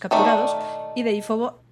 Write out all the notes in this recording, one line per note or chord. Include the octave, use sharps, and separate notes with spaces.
D#3 A3 D5